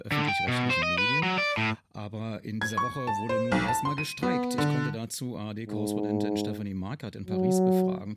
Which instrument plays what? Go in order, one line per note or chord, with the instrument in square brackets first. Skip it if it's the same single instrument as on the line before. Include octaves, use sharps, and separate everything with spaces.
[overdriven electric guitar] D3
G5
B2
C5
D#5
B4
F#3
D5
A2
[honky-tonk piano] G#6
C#6
A5
C5
B1
A5
C6
D#7
B3
D3
[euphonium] G#2
F#3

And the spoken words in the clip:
öffentlich-rechtlichen Medien. Aber in dieser Woche wurde nun erstmal gestreikt. Ich konnte dazu ARD-Korrespondentin Stephanie Markert in Paris befragen.